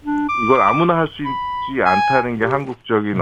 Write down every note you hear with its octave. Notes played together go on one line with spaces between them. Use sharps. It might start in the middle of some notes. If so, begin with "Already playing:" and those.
D4
D6
B5
G#5
G4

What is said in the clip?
이걸 아무나 할 수 있지 않다는 게 한국적인 음.